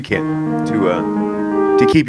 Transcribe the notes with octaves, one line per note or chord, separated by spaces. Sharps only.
D#3
D#3
A#3
A#3
D#4
G#3
G#3
D#4
G4
G4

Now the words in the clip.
can to uh to keep